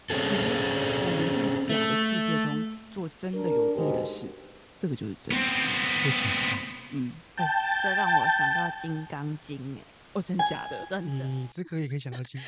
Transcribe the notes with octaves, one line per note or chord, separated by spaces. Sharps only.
C4 C#4 G#4 A4
A3
D4 A#4
D2 G#2 B2 G4 A#4
B3 C4
G5 A5
G#5